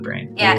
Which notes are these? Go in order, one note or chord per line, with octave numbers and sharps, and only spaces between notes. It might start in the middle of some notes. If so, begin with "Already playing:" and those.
Already playing: A2 F#3 A#3
A2 A3 D#4 A4 C#5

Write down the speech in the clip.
brain. Yeah,